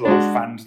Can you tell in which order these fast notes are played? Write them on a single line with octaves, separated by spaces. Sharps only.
D4 G#3 F#4